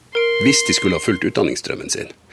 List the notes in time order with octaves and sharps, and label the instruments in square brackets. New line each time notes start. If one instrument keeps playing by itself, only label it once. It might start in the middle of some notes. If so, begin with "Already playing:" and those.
[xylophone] A#4 D7 [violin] C6